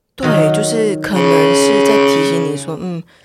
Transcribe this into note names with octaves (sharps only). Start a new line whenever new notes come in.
D#3 F#3
C#3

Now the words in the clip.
对，就是可能是在提醒你说，嗯，